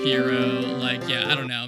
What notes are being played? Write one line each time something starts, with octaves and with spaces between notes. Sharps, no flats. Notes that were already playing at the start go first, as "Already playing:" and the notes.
Already playing: C4 G4 D5
B3
G3
B3
G3
F3
D3
D#3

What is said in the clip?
hero. Like, yeah, I don't know.